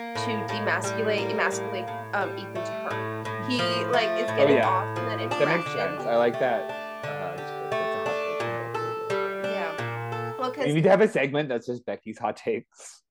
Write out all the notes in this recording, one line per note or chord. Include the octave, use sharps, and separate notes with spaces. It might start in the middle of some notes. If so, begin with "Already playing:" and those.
Already playing: A#3
A2
A2
G3
A#3
A2
A2
G3
A3
A2
A2
F3
A3
A2
A2
F3
D4
D3
G4
A3
D4
D3
G4
A3
D4
A#2
A4
G3
D4
A#2
A4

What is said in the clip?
to demasculate, emasculate um, Ethan to her. Mhm. He like is getting yeah. off in that interaction. That makes sense. I like that uh take. That's a hot take from Becky right there. Yeah. Well, We need to have a segment that's just Becky's hot takes.